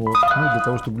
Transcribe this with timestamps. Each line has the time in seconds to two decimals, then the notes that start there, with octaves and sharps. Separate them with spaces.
0.07 B5
0.15 D#6
0.23 F5
0.31 F#6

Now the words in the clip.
Вот. Ну, для того, чтобы